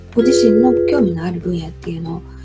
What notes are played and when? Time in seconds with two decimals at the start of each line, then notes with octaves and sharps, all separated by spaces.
0.19 F4 G#4 B4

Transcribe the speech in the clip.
ご自身の興味のある分野っていうのを、